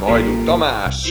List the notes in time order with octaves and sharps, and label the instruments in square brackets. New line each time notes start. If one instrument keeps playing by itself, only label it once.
[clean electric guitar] A#3 F4 G4 A4 A#4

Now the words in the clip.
Hajdú Tamás.